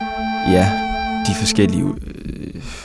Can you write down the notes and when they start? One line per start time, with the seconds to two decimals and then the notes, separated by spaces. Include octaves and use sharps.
0.01 A3 G5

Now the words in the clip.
ja, de forskellige øh,